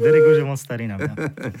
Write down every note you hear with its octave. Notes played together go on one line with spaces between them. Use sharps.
A#4